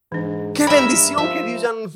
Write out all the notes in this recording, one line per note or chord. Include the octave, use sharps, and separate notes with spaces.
G#2 E3 D4
G2 A#4 C#5 E5 G5 B5
F3 E5